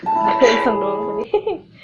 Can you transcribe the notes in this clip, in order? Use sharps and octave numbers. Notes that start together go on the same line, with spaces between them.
A5
E4
A5
C#5
G#4